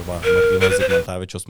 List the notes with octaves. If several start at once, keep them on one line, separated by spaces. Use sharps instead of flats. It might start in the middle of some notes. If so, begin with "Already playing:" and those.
A#4
A#4
B4
C5
B4